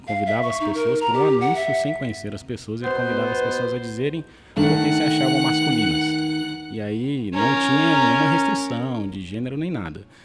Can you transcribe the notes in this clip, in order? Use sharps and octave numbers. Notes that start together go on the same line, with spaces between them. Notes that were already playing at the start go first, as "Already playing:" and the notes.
F5
E5
C#6
D#4
A#4
A#5
G4
F#5
E5
B2 B3 C5
D#3 A3 D4 F#5 F#6
C#4 A#4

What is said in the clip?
convidava as pessoas, por um anúncio, sem conhecer as pessoas, ele convidava as pessoas a dizerem por que se achavam masculinas. E aí não tinha nenhuma restrição de gênero nem nada.